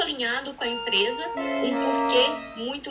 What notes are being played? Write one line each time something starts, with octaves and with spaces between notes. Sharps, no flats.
A#4 F6
C#4 F4 A4 C5 E5
A#3 D#5 E6